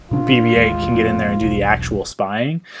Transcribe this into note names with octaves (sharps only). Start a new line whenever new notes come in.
A#2 D4 F4
A1 D#2 G#3
F2 A#2
E1 B1